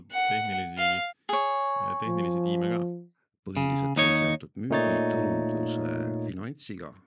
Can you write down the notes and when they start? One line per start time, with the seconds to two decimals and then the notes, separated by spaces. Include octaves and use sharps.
0.12 F#5
0.78 F5
1.29 G#4 C#5
2.06 F3
3.57 C#3
3.96 D#2 D#4 C#5
4.70 A#2 A3 D#4 C#5 A6